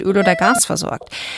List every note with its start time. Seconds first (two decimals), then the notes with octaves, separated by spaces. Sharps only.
0.20 E5
0.41 F5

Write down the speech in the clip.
Öl oder Gas versorgt.